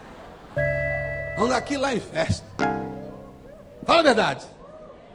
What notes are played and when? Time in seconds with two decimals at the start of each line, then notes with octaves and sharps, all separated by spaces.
0.57 G1 C#2 C#3 D5 E5 G#6
2.59 C2 D3 F5 G#5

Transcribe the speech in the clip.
Vamos daqui lá em festa. Fala a verdade.